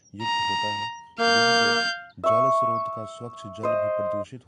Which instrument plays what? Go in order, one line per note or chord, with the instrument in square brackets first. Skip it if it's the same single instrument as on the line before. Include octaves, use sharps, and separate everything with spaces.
[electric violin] A#5
[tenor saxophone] A#3 [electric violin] F5 G6
[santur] E5 C#6
C5 D#5